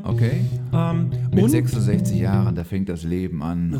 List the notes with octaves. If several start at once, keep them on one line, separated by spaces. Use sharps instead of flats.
A#2
B2
B2
B2
B2
B2
B2
B2
B2
A#2 F3 G3
A#2
A#2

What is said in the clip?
Okay. Ähm, Mit und 66 Jahren, da fängt das Leben an.